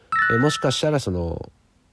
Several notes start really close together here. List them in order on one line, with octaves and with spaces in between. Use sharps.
E6 A#6 A6 F#6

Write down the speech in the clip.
えー、もしかしたらその